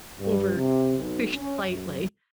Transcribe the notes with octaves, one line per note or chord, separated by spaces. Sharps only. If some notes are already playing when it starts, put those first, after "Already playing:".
G2
C3
B1
C#4
F#2